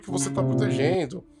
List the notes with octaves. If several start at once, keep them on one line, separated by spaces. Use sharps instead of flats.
C#3
C#3
C3
A#2